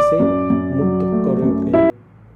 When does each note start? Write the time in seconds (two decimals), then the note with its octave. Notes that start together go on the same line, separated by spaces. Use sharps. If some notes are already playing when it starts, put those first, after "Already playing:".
Already playing: D5 D6
0.20 F#2
0.50 F#2
0.81 F#3
1.12 A3
1.42 F#2
1.72 G3 E4 E5